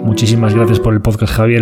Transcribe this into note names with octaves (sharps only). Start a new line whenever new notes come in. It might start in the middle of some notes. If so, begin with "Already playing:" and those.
Already playing: F#3 B3 D4 F#4
E4
G4
F4
F#4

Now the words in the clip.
Muchísimas gracias por el podcast, Javier.